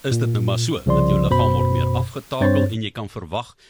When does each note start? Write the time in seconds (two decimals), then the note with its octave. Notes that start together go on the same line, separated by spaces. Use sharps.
0.11 A#2
0.86 C2 C#3 F3 D5 C6
1.29 G1 F#2 B2 C5 B5
2.40 G2 C4 C5 C#5 A6